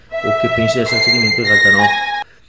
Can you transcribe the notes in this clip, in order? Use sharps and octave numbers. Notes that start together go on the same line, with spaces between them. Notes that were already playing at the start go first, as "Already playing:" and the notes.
E5
C7
A#6
G#5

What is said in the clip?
o che pensi di essere cedimento, in realtà no.